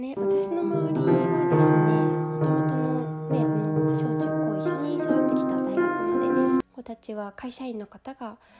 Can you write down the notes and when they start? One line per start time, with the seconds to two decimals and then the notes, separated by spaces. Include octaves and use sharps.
0.17 G3
0.62 G3
0.73 D#3
0.96 C3
1.07 F3
1.52 D#3
2.41 D#3
3.31 D#3
3.76 D#3
4.20 D#4
4.65 F4
4.99 D#4
5.10 C4
5.77 F4
6.14 C4
6.30 C4